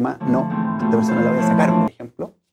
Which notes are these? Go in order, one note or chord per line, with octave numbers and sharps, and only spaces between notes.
D3 F3 A3
G#2 E3 A3 C4
B2 A3 C4 F4
E3 B3 F4 A4 C5
A2 F3 A3 E4 B4
E3 A3 D4 F4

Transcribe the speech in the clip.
más, no, a esta persona la voy a sacar, por ejemplo,